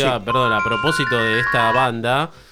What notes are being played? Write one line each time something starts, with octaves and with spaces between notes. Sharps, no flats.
C6
F6
D7
F7
F#6
A6
A#6
G#6
C#6
B5
E7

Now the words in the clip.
Seba, perdón, a propósito de esta banda,